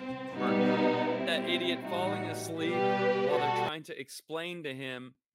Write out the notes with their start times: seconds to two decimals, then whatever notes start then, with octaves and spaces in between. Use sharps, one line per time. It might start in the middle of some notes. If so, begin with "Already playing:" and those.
Already playing: C4
0.35 B2 G3 B3 D#4
1.10 B2 G3 C4 E4
1.84 A2 E3 G3 D#4 F#4
2.58 B2 G3 G4 B4
3.33 B2 G3 F#4 A4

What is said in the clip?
burned down. that idiot falling asleep while they're trying to explain to him